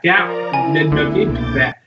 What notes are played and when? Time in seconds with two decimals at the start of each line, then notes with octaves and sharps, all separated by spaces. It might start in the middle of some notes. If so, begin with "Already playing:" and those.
0.18 F3 A#4 D5 A#5
0.53 E4 G#5
0.92 D2 D3 G3 B3
1.29 C2 B2 A#3 D6 G6 A6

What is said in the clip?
carte, puis qu'on voulait le bloquer, puis que